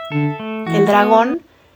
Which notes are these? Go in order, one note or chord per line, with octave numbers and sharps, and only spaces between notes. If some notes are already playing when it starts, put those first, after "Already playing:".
Already playing: E5
D3 A4
A3
E3 F#4
B3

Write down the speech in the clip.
El dragón